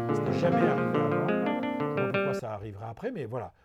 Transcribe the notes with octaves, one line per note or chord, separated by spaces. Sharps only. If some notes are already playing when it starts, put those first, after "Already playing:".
Already playing: A#2
D3 G#3
G1 C4
G1 C4
A#3
F3 G#3
A#3
F3
D3
F3
G#3 C4
A#3 D4
C4
D4
D3
G3
G3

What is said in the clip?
C'était jamais arrivé avant. Je ne vois pas pourquoi ça arriverait après, mais voilà.